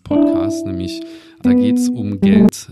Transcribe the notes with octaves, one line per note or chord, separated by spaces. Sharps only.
D4
E4
B3
G3
A3